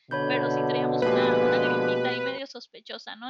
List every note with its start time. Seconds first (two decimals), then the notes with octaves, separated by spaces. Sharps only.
0.11 B2 D3 C#5 B5 G6
1.02 D3 F3 G#3 A#3 G4 B4